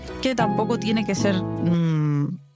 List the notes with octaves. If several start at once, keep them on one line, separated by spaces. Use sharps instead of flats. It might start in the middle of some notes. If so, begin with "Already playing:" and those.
C3 F3 G#3 G#5
A2 E3 A3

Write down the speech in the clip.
tampoco tiene que ser mm,